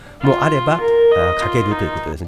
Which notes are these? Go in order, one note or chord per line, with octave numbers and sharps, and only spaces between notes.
F4
A#4
D#5
F4
D#4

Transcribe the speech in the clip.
もうあればあ書けるということですね。